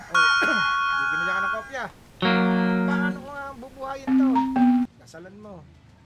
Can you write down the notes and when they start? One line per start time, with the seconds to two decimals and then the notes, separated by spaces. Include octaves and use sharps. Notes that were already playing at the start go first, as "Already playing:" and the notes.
0.15 C#6 F6 F#6
2.22 F#3 A#3
4.07 C4
4.35 A#5
4.56 B3